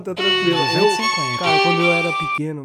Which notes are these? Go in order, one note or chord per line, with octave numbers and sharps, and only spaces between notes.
F#4
A5
C#6
G4
D6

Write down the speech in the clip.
tá tranquilo. Eu, 250. cara, quando eu era pequeno,